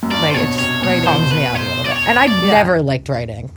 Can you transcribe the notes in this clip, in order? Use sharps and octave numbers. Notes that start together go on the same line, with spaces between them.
F#2
G2 D5
C5
B2 C#5
C3 C#5
B2 C#5
C5
B4
C5
D5
C#5
D5